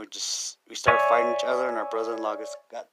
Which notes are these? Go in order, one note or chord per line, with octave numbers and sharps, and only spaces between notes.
C#5 D5 E5 G#5 C#6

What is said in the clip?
we just we start fighting each other, and our brother-in-law just got